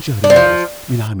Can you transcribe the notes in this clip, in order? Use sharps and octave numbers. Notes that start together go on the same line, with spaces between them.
D4
C4
F3